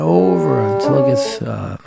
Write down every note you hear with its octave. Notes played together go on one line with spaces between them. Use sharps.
A3
G3
D4
C#4
C#4
A3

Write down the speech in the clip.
over until it gets uh,